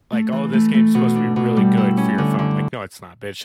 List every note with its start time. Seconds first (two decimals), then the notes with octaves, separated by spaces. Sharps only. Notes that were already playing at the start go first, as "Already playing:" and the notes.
0.12 A3
0.32 E3
0.53 A3
0.74 A3
0.95 B2
1.16 D4
1.36 B2
1.57 G3
1.77 E4
1.97 C#4
2.18 D3
2.39 D3